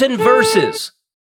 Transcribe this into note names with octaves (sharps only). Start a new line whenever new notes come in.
A4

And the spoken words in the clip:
and verses